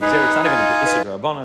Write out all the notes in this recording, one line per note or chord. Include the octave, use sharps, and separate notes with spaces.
D#4 G#4 B4
F4 G#5
B4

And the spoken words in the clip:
Gzeira. It's not even into Isser Rabbanan.